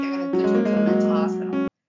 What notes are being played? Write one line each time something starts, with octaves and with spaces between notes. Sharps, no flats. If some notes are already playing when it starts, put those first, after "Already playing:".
Already playing: C#4
F#3
G#3
A#3
G#3
G#3
F#3
C#4